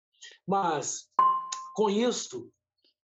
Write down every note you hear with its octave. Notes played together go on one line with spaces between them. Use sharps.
C6